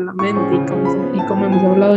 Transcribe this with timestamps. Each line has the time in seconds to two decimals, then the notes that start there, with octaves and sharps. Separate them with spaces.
0.19 A2 C#6
0.35 F3 G#3 C#4
0.52 C#3
0.68 F3 G#3 C#4
0.85 F3 B5
1.02 B3
1.19 A2 A5
1.36 F3 B3
1.52 F3 G#5
1.69 B3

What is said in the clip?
la mente y como, y como hemos hablado